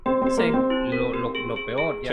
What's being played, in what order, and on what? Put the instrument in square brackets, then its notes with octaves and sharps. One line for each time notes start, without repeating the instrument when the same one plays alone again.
[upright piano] C4 [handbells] G4
[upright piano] C4 [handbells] G4
[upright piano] A#3
[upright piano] C4 [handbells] G4
[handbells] E4
A#4
G4
G#4
G#4
G#4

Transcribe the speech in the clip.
Sí. lo, lo, lo peor. Ya.